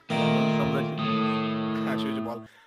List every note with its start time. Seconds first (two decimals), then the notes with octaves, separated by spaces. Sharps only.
0.10 A#2 D#3 A3 A#3 D7
0.99 A2 A3 D#6